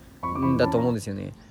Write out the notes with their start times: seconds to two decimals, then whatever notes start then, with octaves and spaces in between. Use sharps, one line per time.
0.23 F2 B5 C#6
0.35 D6
0.43 E3 B5 C#6
0.63 C#4 A5 B5
0.77 A#5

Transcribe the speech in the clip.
んだと思うんですよね。